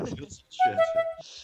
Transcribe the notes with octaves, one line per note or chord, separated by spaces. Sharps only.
F#5
E5
E5